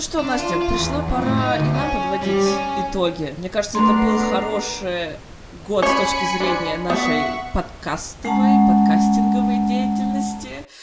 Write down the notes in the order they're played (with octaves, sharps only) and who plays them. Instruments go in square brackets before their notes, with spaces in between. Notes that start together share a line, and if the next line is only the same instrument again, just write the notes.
[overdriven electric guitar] D4
F4
F4
E2
F2
A2
D#4
D2
C#4
G3
C#4
[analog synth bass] A3 [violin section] B3 A#4 C7 [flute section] D4 A#5 [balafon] C6
[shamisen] C#4 C#5 [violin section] G#5 B5 C#7
[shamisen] D4 C5
[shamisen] B3 [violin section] E5 F#5 C#6
[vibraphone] G#3 C#4 F#5 A5 A#5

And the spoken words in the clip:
что, Настя, пришла пора и нам подводить итоги. Мне кажется, это был хороший год с точки зрения нашей подкастовой, подкастинговой деятельности.